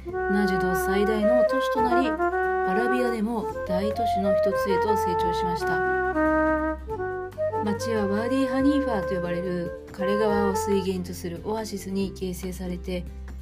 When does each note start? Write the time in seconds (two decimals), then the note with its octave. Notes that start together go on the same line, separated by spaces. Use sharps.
0.05 F4
0.12 F#4
1.21 D#5
1.48 C5
1.76 A4
1.90 F4
2.03 D#4
2.18 F4
2.31 F#4
3.40 A4
3.54 C5
3.68 D#5
3.81 C#5
3.96 F5
4.23 D#5
4.51 C5
4.68 A#4
4.87 A4
5.59 F#4
6.14 D#4
6.88 A4
6.97 F#4
7.38 D#5
7.51 A4
7.65 A#4
7.79 C5
9.99 C5
10.26 A#4
10.53 A4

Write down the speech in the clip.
ナジュド最大の都市となりアラビアでも大都市の一つへと成長しました。町はワーディ・ハニーファーと呼ばれる枯川を水源とするオアシスに形成されて